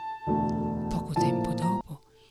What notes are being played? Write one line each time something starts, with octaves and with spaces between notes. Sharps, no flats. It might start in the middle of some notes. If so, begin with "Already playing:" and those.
Already playing: A5
E1 D2 D3 A3
A#1 A2 F3 A#3 A5
A#5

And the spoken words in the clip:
Poco tempo dopo